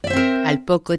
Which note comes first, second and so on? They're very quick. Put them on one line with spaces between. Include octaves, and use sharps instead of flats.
D5 E5 C5 C4 A#4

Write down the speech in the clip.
Al poco